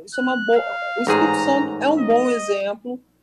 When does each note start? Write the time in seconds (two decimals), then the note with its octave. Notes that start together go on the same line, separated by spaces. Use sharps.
0.14 F#6
0.56 F5
1.07 A1 G#2 G#4 A#5
1.99 D#5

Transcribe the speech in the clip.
Isso é uma boa. O Espírito Santo é um bom exemplo